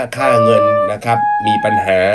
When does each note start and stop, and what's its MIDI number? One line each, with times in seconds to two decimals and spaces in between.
0.18 0.88 74
1.14 1.83 80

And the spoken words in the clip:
ค่าเงินนะครับมีปัญหา